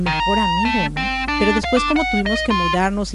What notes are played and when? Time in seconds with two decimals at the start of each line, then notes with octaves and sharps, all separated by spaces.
0.06 D#3
0.20 A#5
0.65 A3
0.97 C4
1.28 D4
1.64 F5
1.77 D4
1.96 F#5
2.26 D#5
2.50 F4